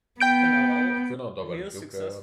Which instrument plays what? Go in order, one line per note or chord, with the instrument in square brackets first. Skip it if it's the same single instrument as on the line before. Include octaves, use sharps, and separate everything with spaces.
[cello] B3 [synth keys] G5 G6 D7